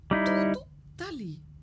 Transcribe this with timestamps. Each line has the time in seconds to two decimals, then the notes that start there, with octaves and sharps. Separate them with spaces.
0.11 G3 D#4 E4